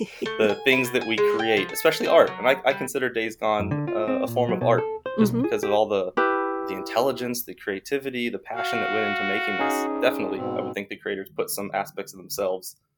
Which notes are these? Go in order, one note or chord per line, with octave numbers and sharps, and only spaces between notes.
A3
G#5
E4
B2
G#5
G#3
G5
F3
A4
C4
F#3
G3
F#2
D3
F4
C4
A#2
F#3
B2
A4
C5
B1
G#4
G4
E4 G4 B4
F#4 F5
C#4 D#4 G#4
G2
G#2 B2 C4